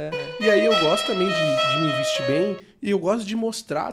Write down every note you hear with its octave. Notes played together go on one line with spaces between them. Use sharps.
B4
D#5
E5
E5
D#5
E5
D#5
C#5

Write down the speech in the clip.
É. E aí eu gosto também de, de me vestir bem e eu gosto de mostrar